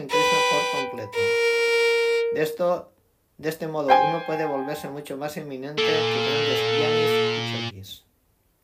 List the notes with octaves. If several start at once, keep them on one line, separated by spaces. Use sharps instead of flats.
B4 G5
A#4
C5 G5 G#5
A#2 A#3 A4